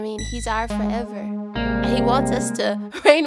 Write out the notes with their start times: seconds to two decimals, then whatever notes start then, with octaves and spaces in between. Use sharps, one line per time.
0.19 G#1 B6
0.70 G#3
1.56 A1 C3 G3 A#3